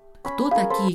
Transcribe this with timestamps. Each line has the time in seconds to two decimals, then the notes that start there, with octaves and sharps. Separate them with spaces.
0.25 C#4 B5
0.51 G#4 A#4 F5
0.70 A4 C5 B5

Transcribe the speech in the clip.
Кто такие